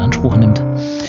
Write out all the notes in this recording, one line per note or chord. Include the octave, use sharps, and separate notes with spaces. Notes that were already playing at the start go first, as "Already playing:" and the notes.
Already playing: F1 A#3
E2
C3 D4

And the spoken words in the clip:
Anspruch nimmt,